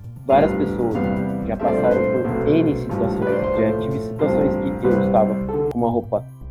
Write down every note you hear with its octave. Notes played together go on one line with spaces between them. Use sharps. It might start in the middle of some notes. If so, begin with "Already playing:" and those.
A1 G2 F3 B3 F5
E2 C3 G3 B3 F5
G2 F3 A3 C4 E5
D5
C5
B4
C5
B1 B2 A3 C4
A1 G2 F3
B4
D5
C5
C5
A2 F3 A3
A1 G2 F3 C4 C5
C2 C3 G3 C4 B4
A4
D3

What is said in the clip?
várias pessoas já passaram por N situações. Já tive situações que eu estava com uma roupa